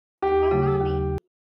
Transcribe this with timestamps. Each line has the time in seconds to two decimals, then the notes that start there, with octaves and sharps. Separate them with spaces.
0.22 D#2 G4
0.51 C#3 F#3 A3
0.81 D#2